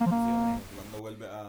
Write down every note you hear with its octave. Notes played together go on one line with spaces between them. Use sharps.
A#3
F3
A#3